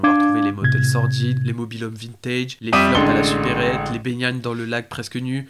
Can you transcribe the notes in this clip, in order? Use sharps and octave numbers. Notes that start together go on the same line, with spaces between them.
D4 F5 D6 G#6
A2 C3 G#6
F2 G3 E5 D6 D#6 D#7
A1 D3 G#3 D4 C6 G7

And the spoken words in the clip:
On va retrouver les motels sordides, les mobilhommes vintage, les flirts à la supérette, les baignanes dans le lac presque nus.